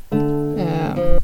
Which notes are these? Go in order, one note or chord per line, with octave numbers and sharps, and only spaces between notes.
D3 A3
D3
F3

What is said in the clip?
Eh,